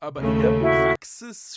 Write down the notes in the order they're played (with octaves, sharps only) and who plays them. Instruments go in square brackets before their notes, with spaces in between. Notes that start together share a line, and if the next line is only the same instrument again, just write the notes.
[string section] D#2 C#3 A3
[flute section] E4 F#4